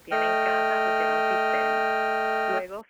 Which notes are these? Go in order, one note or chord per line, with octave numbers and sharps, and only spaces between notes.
A3 D#5 G5 F6